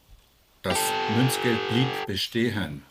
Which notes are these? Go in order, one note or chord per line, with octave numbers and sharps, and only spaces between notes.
G4 A4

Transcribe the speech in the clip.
Das Münzgeld blieb bestehen.